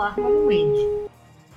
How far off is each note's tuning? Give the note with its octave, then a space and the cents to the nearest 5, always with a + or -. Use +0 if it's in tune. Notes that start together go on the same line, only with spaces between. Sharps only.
G#4 +0